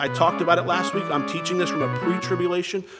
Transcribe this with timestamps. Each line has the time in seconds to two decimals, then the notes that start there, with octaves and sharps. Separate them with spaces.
0.06 B2 B4
0.18 E5
0.27 G#3 C#4 D5
0.39 B4
0.50 B2
0.71 G#3 C#4 C#5
0.93 E3 D5
1.14 G#3 C#4
1.36 E3
1.58 G#3 C#4
1.79 B2 C#5
1.93 B4
2.02 F#3 A3 C#5
2.23 B2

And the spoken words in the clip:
I talked about it last week. I'm teaching this from a pre tribulation,